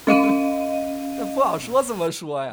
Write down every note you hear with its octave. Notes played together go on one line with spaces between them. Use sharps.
C#4 D#5 F5 D#7